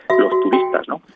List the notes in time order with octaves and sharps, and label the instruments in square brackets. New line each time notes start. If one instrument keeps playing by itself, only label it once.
[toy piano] F#4 E5
F#4
F#4 G5